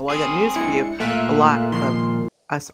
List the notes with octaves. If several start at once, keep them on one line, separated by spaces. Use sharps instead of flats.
C4 G#4 D#6
G#3 D4 E4 C#7
A#2 A3 E5 F5 F#6
D#3 F3 G#3 C6 C7